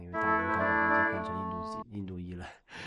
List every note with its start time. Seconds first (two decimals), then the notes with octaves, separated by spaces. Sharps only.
0.13 A3 E4 E5
0.26 A4
0.38 B4
0.49 C5
0.60 D4 E4 D5
0.90 D4 D5
1.06 A3